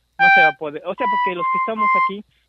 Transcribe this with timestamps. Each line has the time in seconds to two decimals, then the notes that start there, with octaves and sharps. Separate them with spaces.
0.20 G5
0.99 B5
1.39 C6
1.79 C6